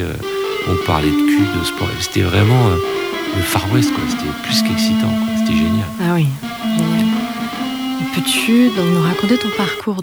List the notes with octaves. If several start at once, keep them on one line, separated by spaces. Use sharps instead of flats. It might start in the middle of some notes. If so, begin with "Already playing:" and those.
G4
A4
G#4
G4
F#4
D4
F4
F#4
A4
G#4
G4
E4
F4
E4
D#4
E4
D#4
D4
C4
B3
A#3
A3
A3
A#3
A3
A3
B3
A#3
A#3
C#4
C4
F#4
F#4
G4
G4
G#4
A4
G#4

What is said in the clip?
euh, on parlait de cul, de sport. C'était vraiment le Far West. quoi. C'était plus qu'excitant. quoi. C'était génial. Ah oui, génial. Et peux-tu donc nous raconter ton parcours?